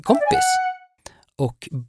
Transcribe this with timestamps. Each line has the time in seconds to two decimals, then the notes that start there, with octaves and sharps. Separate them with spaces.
0.07 G5
0.13 E5
0.20 D5
0.26 G#5
0.33 F#5